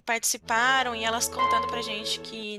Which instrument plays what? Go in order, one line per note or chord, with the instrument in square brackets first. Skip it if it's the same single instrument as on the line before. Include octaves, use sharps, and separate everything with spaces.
[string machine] E2 A4 C#5
[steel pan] C6